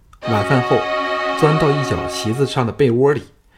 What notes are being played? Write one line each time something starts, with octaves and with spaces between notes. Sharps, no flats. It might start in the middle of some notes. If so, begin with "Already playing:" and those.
C#4 F#4 D#5